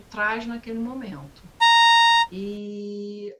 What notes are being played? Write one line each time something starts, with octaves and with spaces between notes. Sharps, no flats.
A#5